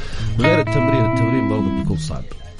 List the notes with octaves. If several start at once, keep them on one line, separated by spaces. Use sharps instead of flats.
A2
A2 D#4
A2 E4
B2
C4
C4
G3
D#3